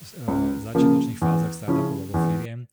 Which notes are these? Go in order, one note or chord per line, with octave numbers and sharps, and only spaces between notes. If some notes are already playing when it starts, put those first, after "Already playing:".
C#2
C#3 F3 A#3
E2
C#3 F3 C#4 E4
E2